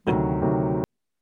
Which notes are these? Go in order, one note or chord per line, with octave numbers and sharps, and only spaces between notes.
D2 C3 D#3 F#3
D2 C3 D#3 F#3